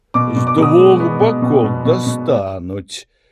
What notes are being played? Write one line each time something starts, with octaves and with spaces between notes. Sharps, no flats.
B2 D6
B2
D6
B2 D#6
G#3
B3
B2
B2
B2
B2
B2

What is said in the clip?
з двух бакоў дастануць